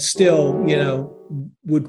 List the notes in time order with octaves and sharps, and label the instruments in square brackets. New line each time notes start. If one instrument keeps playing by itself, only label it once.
[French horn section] D#2 D#3 F#3 [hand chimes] G4
[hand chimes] G4 A4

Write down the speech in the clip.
still, you know, would